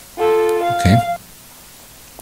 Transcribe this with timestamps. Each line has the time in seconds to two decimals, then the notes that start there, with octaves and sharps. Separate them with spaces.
0.18 F4 A4
0.63 F5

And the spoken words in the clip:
Ok?